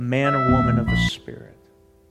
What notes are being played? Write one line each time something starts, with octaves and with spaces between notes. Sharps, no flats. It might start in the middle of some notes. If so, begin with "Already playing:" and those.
E5
D1 B3
D#1 A3
A#1 B5